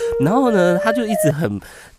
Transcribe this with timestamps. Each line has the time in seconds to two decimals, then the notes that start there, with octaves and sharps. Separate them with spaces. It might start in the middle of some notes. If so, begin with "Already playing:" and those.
Already playing: A#4
0.44 D5
1.09 F5
1.13 D#5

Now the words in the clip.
然后呢，他就一直很。